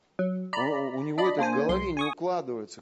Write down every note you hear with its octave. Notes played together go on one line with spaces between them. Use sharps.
F#3
D5 A#5 B5
D4 D5 D#5 B5
A#3 D4 C5 G#5
B1 C6
G#5 C#6 D#6